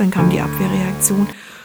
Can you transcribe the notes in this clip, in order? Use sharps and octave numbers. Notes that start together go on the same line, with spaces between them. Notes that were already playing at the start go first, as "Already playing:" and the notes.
D2